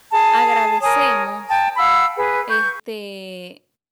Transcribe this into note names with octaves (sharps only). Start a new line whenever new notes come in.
G#4 A5
A#4 C#5 G#5 D#6
G5 A5
F5 F#5 B5 E6
G#4 B4
C#6 G6